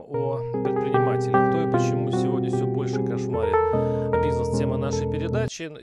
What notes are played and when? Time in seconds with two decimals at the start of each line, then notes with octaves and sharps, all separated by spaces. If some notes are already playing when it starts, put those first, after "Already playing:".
0.14 B2 A#4
0.54 G3 C4 G#4
0.65 G4
0.76 G#4
0.94 B2 G4
1.34 G3 C4 G4
1.73 B2 F4
2.13 G3 C4 F#4
2.53 B2 G4
2.93 G3 C4 G#4
3.33 E2 A4
3.43 A#4
3.54 A4
3.73 B2 G#3 C#4 D#5
4.13 E2 A#4
4.53 B2 G#3 C#4
4.93 E2 A4
5.32 B2